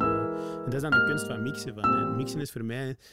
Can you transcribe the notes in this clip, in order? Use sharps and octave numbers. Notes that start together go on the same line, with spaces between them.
E3 G#3 E4 A#4 E6
G#2 G3 A#3 F6
A#2 G3 C4 E6